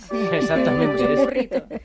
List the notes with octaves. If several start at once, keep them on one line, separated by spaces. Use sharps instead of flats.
G4 D5
G4 D5